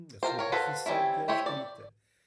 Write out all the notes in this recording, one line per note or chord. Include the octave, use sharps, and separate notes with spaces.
F4 A#4 C5
A#4 C#5
F#4 A4 B4 C5 F5
G3 C4 C#4 E4
E4 G4 C5 C#5 E5
D5